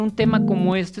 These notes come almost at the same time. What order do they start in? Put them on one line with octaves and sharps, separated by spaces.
D#3 A#3 F#3 G#3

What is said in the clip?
un tema como este.